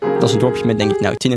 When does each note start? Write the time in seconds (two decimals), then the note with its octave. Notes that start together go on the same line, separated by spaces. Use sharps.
0.02 D#2 C#3 F#3 A#3 G#4
0.16 G4
0.29 G#4
0.46 G#4
0.81 G4
0.90 G#4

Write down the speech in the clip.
was een dorpje met denk ik nou